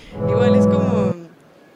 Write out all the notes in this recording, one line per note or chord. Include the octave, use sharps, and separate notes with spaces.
G#2 B2 E3 F#3 G#3